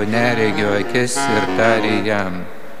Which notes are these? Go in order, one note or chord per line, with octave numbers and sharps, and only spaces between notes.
B2
C#3
D#3
C#3
B2
A#2
C#3
F#2
A#2
G#2
A#2